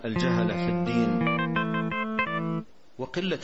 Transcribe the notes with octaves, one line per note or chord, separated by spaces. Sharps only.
F3
F3
A#3
E3
D5
C5
A3 C5
C5
A3 C5
C5
E3 D5